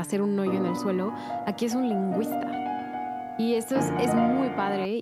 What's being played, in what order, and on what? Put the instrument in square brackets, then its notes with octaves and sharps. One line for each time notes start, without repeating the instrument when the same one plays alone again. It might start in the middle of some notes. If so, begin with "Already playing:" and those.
Already playing: [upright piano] D3
A#2 F#3 B3 D4 D#6
B5
A#5
G#5
F5
F#5
F5
B2 A#3 D4 D#5
F5
F#5
G#5
G#5
F#5
F#2 D3 F3 A#3 G#5
F#5
D#5
F5
F#5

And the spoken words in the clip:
hacer un hoyo en el suelo, aquí es un lingüista. Y eso es, es muy padre